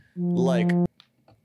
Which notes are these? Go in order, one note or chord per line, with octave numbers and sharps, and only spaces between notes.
F3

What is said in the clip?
like